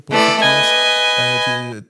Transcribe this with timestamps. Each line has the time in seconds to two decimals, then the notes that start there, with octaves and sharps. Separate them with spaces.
0.11 E3 A3 D5
0.41 B4 D#5 G#5